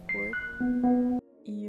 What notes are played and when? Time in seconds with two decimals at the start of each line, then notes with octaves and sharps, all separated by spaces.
0.09 C7
0.33 F#6
0.61 B3
0.84 B3